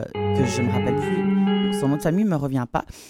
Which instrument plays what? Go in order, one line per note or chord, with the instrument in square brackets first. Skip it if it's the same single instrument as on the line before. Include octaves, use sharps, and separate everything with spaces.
[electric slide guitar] G2 G#4
F#3
A4
G2
G#4
D3
G3 G4
G3
G3 G#4